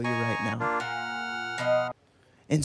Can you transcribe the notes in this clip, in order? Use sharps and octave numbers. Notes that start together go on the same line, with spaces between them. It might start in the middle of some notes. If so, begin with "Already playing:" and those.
D#4 G#5 A#5 C#6
A#3 D4 F4
A#2 F#5 F6
B2 F3 D#5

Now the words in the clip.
you right now. And